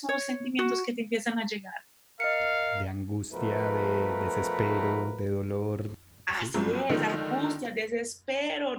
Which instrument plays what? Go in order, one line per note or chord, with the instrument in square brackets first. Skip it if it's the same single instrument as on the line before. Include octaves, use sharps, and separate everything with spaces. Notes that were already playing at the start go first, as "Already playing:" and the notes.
[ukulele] C#5
F#4
[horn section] A#4 F5 [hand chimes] D#5 C#7
[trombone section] B2 F3 A3 A#4 B4
[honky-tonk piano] G1 C2 F#2 F3 F#3
D3 D#3 F3 G#3 A3 D#4